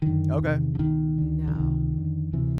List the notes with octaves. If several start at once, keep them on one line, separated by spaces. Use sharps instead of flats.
F#2 D3 D#3
E2 C3
D3
C#2 B2 D#3
D2 D3
D3
C#2 C3 D#3
F2 D3
D2 C3 E3